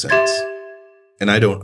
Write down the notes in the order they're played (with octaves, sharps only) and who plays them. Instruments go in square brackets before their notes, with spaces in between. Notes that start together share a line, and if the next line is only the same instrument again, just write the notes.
[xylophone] G4 E5 C6 G#6 A6